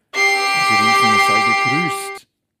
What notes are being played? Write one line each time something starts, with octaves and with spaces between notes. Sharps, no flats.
G4 C7